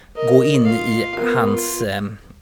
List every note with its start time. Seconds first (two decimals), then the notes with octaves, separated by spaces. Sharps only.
0.16 A#4 D#5
0.65 F4 F5
1.16 B3 A#4
1.54 F4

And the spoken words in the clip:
gå in i hans eh,